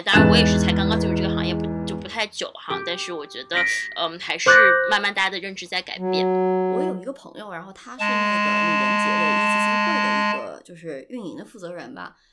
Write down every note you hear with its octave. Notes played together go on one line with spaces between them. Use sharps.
E2 G#2 E3 F#6 A6 E7
G4
A#6 B6 D7
C5 D6 F#6 G6 A6 A#6
F#3
G#3 A5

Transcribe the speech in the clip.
当然，我也是才刚刚进入这个行业不就不太久哈，但是我觉得，嗯，还是慢慢大家的认知在改变。我有一个朋友，然后他是那个李连杰的一基金会的一个就是运营的负责人吧。